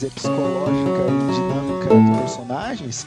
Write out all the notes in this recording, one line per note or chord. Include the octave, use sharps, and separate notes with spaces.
C#3 C#5
F#3
C#3
F#3
C#3
F#3
C#3
F#3
A2 A4
E3 G3